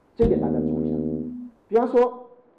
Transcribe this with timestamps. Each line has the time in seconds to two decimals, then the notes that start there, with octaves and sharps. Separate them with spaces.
0.22 D#2 A3 B3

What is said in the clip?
这点大家注意一下。比方说，